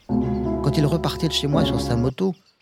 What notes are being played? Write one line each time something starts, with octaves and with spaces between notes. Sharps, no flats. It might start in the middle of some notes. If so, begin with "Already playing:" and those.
C#2 B2 G#3
E4
C#2 C#3 G#3 C#4